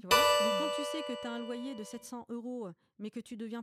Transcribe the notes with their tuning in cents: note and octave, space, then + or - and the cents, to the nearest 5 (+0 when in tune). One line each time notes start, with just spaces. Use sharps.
B4 +0 D5 +0 A5 +0